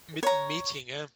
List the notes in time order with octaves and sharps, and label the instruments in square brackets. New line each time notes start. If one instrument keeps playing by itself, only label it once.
[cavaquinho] C#5 A#5